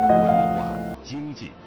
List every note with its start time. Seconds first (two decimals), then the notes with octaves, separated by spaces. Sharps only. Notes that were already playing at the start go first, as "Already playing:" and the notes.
Already playing: A3 F#5
0.09 F3 D#5
0.28 F5